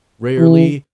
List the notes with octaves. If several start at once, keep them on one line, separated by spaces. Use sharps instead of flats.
E3